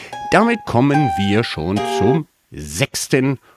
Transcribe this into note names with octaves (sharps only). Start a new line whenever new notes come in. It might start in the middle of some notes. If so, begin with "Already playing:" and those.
G#5
G5
A#3 G4 G#4